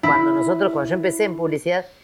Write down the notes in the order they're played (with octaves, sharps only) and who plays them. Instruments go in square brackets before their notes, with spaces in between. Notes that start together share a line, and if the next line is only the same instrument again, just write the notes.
[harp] E4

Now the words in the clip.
Cuando nosotros, cuando yo empecé en publicidad,